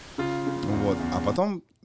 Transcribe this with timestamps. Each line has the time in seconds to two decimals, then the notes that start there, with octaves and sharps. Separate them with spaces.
0.18 C#3 F4
0.47 C#3
0.73 E2
1.00 E2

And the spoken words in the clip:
Вот. А потом